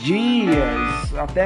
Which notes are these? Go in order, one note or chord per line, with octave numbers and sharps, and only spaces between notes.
C#4
D3 B3 D4
D#6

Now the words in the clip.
dias, até